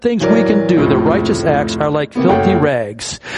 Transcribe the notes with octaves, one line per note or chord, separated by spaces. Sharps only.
D1 E3 F#3 A#4 D5
F1 C#2 A2 F3 A3
C3 A#3 B3
F#1 A3 F#4 C#5 F#5 G5